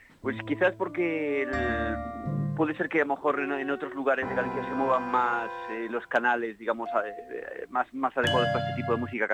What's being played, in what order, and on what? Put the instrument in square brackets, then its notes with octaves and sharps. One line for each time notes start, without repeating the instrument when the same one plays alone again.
[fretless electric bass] A2 [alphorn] E4
[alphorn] D4
[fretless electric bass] D2 A2 A#3 [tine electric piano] F5 D6 A#6
[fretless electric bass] A2 D3 G3 [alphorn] C5
[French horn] F#4
[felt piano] C2 B2 [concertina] F4 B4 G5 [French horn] C5
[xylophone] F5
[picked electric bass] G2 C3 D#3 [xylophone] D5 F#7 [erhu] F5 [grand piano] G#6